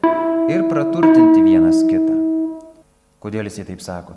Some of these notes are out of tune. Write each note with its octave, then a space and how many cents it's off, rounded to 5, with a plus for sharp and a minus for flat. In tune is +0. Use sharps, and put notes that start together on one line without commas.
E4 -5
E4 -45